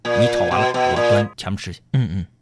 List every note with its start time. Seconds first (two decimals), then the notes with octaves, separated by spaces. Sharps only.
0.05 A#2
0.51 B2
0.74 B2
0.96 A#2